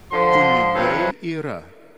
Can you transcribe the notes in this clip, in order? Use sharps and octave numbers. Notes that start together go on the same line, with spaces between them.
D3 F3 C6
G2 C3 F3 A4 B4 C#5